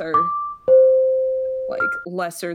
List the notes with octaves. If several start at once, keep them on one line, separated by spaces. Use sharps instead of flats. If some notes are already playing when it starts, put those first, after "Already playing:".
D6
C5
F6